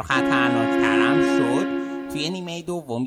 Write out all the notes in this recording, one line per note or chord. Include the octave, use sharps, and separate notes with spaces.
C#4 F4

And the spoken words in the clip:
و خطرناکتر هم شد. توی نیمه دوم